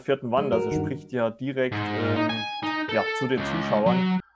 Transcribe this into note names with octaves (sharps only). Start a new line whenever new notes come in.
G#3
F#4 A#4
G2 D#3
G#2
D#4
G#5
D#4
A4
C#2
F#3